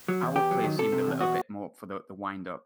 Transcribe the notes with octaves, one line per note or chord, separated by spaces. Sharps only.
F#3
E2
E2 G4
F#3
D#3
C3 A4
C3
E2
B2 F#4